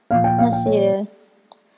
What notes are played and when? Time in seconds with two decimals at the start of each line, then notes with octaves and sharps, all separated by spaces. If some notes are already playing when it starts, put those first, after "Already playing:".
0.10 A#2 F3 F5
0.24 G5
0.38 F5
0.52 G5
0.66 C#5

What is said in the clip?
那些